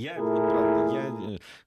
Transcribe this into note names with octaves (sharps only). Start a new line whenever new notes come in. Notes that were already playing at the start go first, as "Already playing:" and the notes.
A#2 A3 E4 G#4 A#4